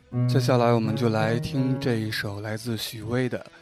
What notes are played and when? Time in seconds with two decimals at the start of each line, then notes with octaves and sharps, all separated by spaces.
0.12 B2
0.84 C#3
1.18 D#3
1.54 C#3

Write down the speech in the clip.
接下来，我们就来听这一首来自许巍的